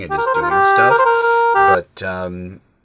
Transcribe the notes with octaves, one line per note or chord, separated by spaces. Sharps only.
G4
A#4
C5
A#4
F4
G4
A#4
C5
A#4
A#4
G4